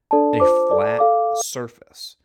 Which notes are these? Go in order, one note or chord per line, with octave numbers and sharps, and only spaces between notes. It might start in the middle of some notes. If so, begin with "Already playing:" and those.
D4 A4 D5 A5
F4 C5 A5 D6
A4 D5 A5 D6
A4 F5 D6